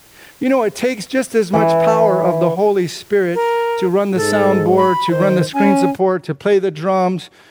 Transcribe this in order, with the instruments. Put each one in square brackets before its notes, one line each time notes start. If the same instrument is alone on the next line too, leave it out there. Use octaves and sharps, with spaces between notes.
[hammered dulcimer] E3
[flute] A#4
[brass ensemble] G#2 [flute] A4
[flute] B5
[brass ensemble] D#3 [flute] C5
[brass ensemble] C#4 [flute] G#5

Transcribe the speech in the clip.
You know, it takes just as much power of the Holy Spirit to run the soundboard, to run the screen support, to play the drums,